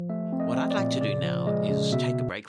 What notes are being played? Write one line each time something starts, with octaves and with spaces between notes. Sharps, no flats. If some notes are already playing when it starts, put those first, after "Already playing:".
Already playing: F3
A3 E5
C4
D#5
C4
D5
A#2
C#3 D5
F3
G#3 D#5
C#3
B2 E5